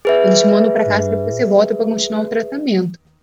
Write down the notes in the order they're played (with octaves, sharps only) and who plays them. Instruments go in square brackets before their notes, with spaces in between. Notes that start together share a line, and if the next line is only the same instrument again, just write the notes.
[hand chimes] G#4 B4 E5